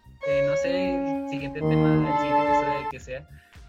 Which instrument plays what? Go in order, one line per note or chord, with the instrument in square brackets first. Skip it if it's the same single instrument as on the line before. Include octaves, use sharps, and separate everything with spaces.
[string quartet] C#5
C#4
[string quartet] D#2 C6 [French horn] D#3
[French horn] D4 [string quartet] A4 A5 C6